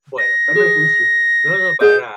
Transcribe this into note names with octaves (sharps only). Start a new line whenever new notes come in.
A#6
G#4
G#4 D#5 G6